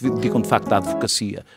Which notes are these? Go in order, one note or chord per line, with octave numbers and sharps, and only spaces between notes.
G#1 G#2 E3 F#3 F#4
G#3 G#4
C#4 C#5
E4 E5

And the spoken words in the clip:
dedicam de facto à advocacia,